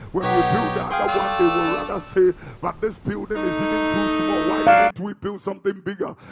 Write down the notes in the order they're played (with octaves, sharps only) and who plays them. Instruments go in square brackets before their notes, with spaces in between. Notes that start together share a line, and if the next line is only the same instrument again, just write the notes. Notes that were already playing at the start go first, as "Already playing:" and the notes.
[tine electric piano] B1 B3 B6 [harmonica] D#4 G4 C#5 [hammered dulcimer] F#4
[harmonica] G#4 [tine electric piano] F5 G5 C6
[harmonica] A3 D5 E6
[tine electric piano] D4
[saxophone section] A3 D#4
[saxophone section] F#3 D4 [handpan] F5